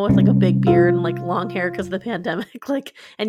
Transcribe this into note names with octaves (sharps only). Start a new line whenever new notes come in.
C3 G3 C#4
F4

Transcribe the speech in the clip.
with like a big beard and like long hair because of the pandemic, like, and